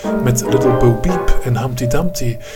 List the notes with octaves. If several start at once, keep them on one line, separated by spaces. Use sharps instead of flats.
G3 A3 E4 A#4 D#5
B3 D#4 E4 G#4 B4 A#5
D4 G4 C5
F4 G4 B4 C#5 G#5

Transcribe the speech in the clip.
met Little Bo Peep en Humpty Dumpty